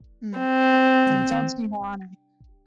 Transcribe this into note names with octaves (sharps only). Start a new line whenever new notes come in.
C4